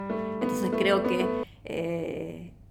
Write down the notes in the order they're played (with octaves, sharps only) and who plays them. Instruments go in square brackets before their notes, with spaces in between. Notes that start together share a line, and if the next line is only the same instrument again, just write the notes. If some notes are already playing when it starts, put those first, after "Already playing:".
Already playing: [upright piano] G3
A3
B3
A3
B3
A3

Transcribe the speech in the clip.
Entonces creo que eh,